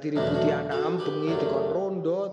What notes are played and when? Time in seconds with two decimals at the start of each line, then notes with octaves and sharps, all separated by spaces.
0.15 E2 B2 F#3 A3 D4 E4
0.34 D4 F#4
0.71 F#4 A4
0.99 G4 B4
1.26 F#2 D3 F#3 A3